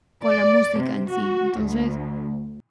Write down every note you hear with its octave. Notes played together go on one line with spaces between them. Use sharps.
D5
C3
F#4
D2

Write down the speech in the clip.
con la música en sí. Entonces,